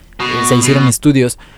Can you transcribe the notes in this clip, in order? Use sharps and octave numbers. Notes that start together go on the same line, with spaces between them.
B2
B2